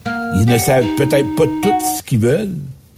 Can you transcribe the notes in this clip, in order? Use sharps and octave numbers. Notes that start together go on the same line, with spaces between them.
A#3 F6
G4 F#5
D#4
F#4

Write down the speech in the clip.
ils ne savent peut-être pas tout ce qu'ils veulent.